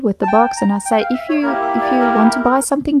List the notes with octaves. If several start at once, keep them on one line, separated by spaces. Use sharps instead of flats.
A5
G5
A#5
G5
F5
E5
C#5
A#3 E4 G4 A#4
E5
D5
A#4
A#4
A#4
A#4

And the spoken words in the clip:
with the box, and I say, if you if you want to buy something,